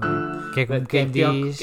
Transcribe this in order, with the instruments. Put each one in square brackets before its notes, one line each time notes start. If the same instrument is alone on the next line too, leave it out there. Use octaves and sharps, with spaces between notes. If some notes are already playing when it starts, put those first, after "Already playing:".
[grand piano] D3 F3 A3 E6 F#6